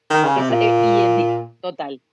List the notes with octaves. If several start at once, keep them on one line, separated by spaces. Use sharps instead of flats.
D#3
C#3
C3
A#2